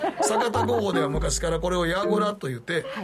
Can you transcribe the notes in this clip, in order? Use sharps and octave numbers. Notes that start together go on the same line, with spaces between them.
G#4 C#5
G2 F#4
C#4 G4 F#5 D6
G#1
F#3 F4 A4 D#5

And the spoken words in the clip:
坂田工法では昔からこれをやぐらと言って、